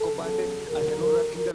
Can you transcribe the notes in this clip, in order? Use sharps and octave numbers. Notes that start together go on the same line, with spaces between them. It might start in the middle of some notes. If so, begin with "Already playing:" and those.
Already playing: A4
E2 C#3 F#3
D#2 D3 F#3 A#4